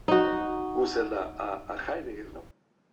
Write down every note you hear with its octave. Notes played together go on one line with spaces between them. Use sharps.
D#4 F#4